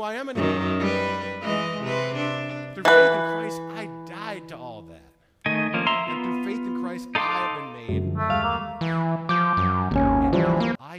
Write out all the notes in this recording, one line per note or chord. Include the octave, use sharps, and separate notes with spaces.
F#2 D#3
G3 B4
E3 G#3 D#5
C3 B4
D4
E3 B4
D#3 A3 D#5 G#5
F3 A#3 C#4
E5 A#5 C6
B3 F4
D#4 A4 F5 C6 D6
F#2 C#3 G#3
D3 F3
A3
D#2 G3 G#3 F5
A#3
E3
F3 D6 G6
F#2
G#1 D#2 C#4
E3 F3 G3
A#3